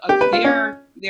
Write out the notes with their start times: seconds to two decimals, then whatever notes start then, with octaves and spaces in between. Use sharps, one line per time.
0.09 G4
0.21 B4
0.33 F4
0.45 C#4